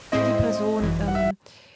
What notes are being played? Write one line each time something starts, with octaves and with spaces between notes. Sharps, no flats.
A2 G#3 C4 E4 C5 D#5
G#1 F#2 E3
F#5
E5